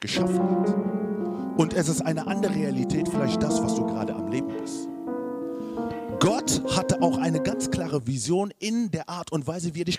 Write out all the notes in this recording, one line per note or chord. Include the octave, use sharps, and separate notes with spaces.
F#3 F4
F4
G3
F4
G#3
A3
A3
A3
F4
C4
A3
A3
C4
A3
G3 A3
A3
A3
F4
F3 E4
A3 E4
A3 E4
A#3 E4
A3 A#3
A4
E4
E4
C#4
A4
E4
E4
B3 C#4
A4
E4
A3
A#3 D#4
D#4
C5
D#4
C4
C5
C5
C4
C4
C5
G#4
C5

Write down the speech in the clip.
geschaffen hat. Und es ist eine andere Realität, vielleicht das, was du gerade am Leben bist. Gott hatte auch eine ganz klare Vision in der Art und Weise, wie er dich